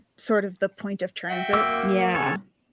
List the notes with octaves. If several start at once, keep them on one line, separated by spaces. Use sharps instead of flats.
F#4 E5 G5
A#3 D6 E6
G#4 A4 C#5